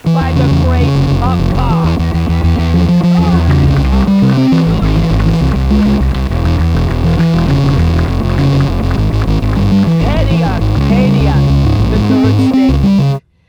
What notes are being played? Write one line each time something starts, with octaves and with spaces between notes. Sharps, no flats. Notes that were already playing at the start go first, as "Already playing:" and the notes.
E3
E2
C#3
E2
E3
C#3
F1
F1
F2
F1
F1
E3
E2
E2
E2
E2
E2
E2
F3
F3
F3
E2
E2
C#3
C2
C2
G3
G3
C3
C4
E3
G#1
G#1
E3
G#1
E3
C2
C2
G#3
C2
C2
C2
E1
E2
E2
E1
E1
E3
E3
E1
C#3
E1
E2
E1
F1
F1
C#3
F1
F1
F1
G#1
G#1
G#1
G#1
G2
G3
E3
G#1
G#1
E3
G#1
G#1
C#2
G3
C#3
C#2
C#3
C#2
G#2
A#1
G#2
C4
G#2
C4
C4
C#2
G3
C#3